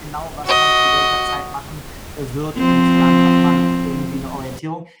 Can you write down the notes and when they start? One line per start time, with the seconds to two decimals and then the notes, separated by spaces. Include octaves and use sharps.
0.45 F#4 D#5
2.57 F3 C4